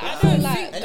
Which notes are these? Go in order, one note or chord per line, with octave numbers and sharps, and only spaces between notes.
D#3 F#3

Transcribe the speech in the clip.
black. I don't like think that.